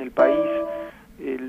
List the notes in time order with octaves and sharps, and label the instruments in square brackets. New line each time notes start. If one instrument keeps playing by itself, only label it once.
[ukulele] E4 D5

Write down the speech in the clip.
el país el